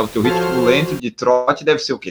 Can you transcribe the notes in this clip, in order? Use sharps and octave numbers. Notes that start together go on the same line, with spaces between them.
F3 F#4 A4 C5 C#5 F6